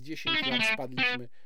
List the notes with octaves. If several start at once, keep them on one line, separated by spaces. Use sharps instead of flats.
E4
D#4
C4
B3
A3
C4
B3